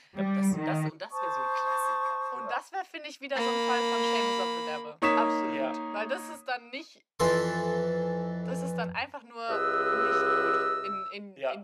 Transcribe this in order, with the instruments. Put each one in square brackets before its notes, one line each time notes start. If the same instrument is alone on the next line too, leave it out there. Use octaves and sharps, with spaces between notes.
[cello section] G3
D#3
[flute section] C5 A5 C#6 D#6
[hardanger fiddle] A#3 B5
[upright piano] A#3 D#4 C#5 D#6 B6 E7
[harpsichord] F2 E3 A4 C6
[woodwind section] C#2 G4 B4 D#5 E5 E6